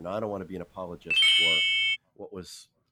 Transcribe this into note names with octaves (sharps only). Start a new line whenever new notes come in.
E7
G7
C#7
F#7